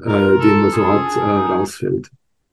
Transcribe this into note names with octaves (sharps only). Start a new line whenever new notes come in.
F4 A#4
A4
F4 G#4
C#4
D4
D#4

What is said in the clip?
äh, den man so hat, äh, rausfällt.